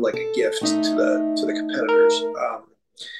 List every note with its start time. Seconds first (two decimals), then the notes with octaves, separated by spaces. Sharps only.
0.13 A4
0.61 A3 D#4 E5
1.89 A#4